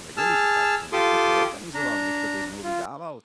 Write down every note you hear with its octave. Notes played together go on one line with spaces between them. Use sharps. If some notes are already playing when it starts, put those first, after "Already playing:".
G#4 A5 E6 F6
F4 G4 A4 C6 D6 D#6
D4 A#5
F4